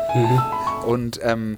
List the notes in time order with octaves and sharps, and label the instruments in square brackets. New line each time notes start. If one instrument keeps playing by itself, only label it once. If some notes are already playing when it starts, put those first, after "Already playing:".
Already playing: [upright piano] E5
G#5
A5
E6
B5
C#6